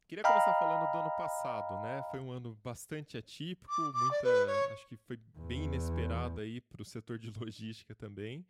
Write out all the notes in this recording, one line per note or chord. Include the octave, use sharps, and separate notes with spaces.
D#5 F5 G5 A#5 B5 F6
D6
D6
D5
B4
C#5
E2